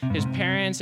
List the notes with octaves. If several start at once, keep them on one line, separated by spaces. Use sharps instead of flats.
C3
G2
G#2
C3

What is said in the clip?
his parents